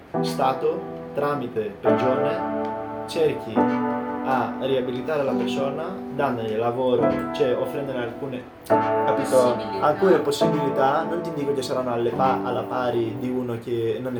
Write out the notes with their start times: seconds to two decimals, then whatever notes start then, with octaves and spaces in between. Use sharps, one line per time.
0.14 E3 B3 G4
1.85 A2 A3 D4
3.56 B2 B3 D4 A4
5.27 B2 G3 B3
6.98 D3 B3 E4
8.70 A2 A3 D4 A4
10.41 E3 A3 D4
12.12 G2 D3 G3